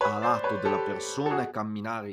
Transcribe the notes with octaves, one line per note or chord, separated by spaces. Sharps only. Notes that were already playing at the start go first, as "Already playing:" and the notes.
B4 C#5
C5 D5
B4 C#5
G4 A4
A4
F#4 G#4